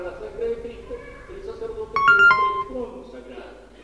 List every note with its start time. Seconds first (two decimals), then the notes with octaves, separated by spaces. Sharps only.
1.96 C#6
2.08 F6
2.19 F6
2.31 C6